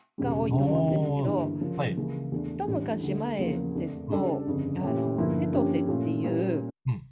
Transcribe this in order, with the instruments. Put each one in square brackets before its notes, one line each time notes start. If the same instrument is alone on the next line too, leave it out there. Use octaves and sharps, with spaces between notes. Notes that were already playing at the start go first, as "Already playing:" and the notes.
[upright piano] E1 E2 C#3 G3
C#2 C#3 G3 D4
C#2 C#3 G3 D4
G1 G2 E3 A#3 E4
C#3 F3 C#4 F4 A#4
C#2 C#3 E3 A#3 E4
E2 D3 A3 D4
A1 A2 E3 G3 D4
D2 D3 A3
E2 C#3 F3 A#3
F2 D3 A3 D4
C#3 G3 D4 A4 D5
G1 F2 C#3
A#2 A3 C#4 G4 C#5
G1 G2 F3 A#3 E4
G2 F3 A#3 C#4 G4
A#2 A3 C#4 F4
A#2 G3 A#3 C#4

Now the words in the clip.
が多いと思うんですけど、はい。一昔前ですと、あの、テトテっていううん。